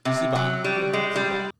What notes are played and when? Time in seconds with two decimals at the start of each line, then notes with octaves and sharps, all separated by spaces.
0.05 C3
0.35 F#3
0.64 G3
0.93 G#3
1.16 G3